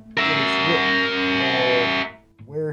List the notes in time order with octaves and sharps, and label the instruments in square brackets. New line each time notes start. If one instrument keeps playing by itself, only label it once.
[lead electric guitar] A#4 E5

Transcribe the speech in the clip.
It is written or where